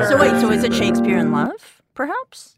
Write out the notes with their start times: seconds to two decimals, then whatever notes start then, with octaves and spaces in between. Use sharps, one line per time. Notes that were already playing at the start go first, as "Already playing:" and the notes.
0.20 A#2 G4
0.50 G3
0.79 A#2
1.08 G3